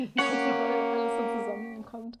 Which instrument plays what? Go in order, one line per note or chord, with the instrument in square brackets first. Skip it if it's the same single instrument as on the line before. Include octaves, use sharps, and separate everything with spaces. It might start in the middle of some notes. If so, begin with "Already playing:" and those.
[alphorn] A#3 [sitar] C#4 C#5 [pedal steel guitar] G4 F#5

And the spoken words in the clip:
was auch alles so zusammenkommt.